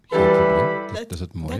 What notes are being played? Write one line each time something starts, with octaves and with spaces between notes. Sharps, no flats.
E3 G3 A4 B5